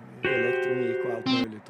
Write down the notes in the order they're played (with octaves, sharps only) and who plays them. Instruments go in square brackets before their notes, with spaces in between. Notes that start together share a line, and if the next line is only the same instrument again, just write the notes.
[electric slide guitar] F#4 G4 C5
[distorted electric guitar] C4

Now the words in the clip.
elektronik och allt möjligt.